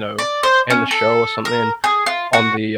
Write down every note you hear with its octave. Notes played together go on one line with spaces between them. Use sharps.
D5
C5
C#4
A4
A#4
G#4
F4
F#4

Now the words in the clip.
know, end the show or something on the